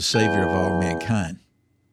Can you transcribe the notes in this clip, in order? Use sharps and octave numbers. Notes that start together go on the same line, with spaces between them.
E2 G#5 G6 G7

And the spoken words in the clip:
Savior of all mankind.